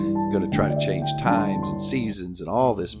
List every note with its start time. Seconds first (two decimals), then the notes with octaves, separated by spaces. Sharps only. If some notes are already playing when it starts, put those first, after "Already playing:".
Already playing: G2 E3 C6
0.15 A5
0.52 D2 D3 G5
0.70 D5
0.76 E5
1.02 G5
1.26 G2 D3 A5
1.38 C6
1.49 A5
1.63 C6